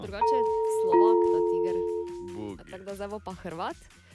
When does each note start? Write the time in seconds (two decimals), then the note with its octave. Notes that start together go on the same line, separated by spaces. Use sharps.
0.21 A4 A#5
0.92 F4 A#5